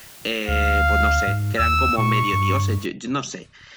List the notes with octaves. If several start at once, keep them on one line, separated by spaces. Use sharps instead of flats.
D2 F5
G#2
D#2 E6
A#2 C#6
G2